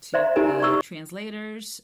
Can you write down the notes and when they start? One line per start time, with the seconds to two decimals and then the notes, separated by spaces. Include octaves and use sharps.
0.14 C5 D5 E5 A#5 C6
0.36 D#4 F4 G4 A#4 G#5 A#5
0.60 D5 A#5 C#6 E6